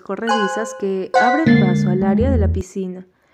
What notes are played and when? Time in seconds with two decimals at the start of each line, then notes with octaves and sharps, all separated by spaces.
0.27 C5 G#5 F#6
1.14 C5 F#5 B6
1.47 D3 G#3 A#3 A6 C7
2.02 G#3
2.20 E2 A3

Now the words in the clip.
corredizas que abren paso al área de la piscina.